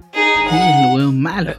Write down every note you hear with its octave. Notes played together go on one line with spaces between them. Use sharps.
D#4 G#4
F#5